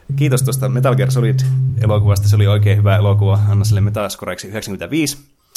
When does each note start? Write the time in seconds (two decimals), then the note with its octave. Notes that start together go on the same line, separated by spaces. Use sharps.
0.09 C#3
0.26 C3
0.41 C3
1.69 A2
1.85 G#2
2.01 G2
2.18 G#2
3.62 A2
3.71 G#2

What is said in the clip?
Kiitos tuosta Metal Gear Solid-elokuvasta. Se oli oikein hyvä elokuva. Anna sille Metascoreiksi 95.